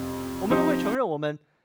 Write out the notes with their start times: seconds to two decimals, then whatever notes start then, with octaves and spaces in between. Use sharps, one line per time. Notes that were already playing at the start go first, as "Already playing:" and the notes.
Already playing: F2 C3 G3 C4
0.50 F3 C4 D#4 G4 C5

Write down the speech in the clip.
我们都会承认，我们